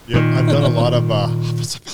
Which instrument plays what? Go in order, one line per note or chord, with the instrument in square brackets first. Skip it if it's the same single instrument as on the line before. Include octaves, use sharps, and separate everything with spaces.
[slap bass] A#2 D#3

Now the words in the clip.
Yep, I've done a lot of. Uh,